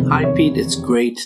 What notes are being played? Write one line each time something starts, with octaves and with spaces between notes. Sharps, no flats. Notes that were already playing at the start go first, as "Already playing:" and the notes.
Already playing: F1 E2 C3 D#3 G3
C#5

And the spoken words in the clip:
hi, Pete, it's great